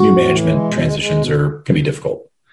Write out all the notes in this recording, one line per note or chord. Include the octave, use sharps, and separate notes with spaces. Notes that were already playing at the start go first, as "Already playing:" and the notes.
Already playing: F#4
A2
E3
G#3
B2
G#3
G#3
B2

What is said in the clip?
New management transitions are can be difficult.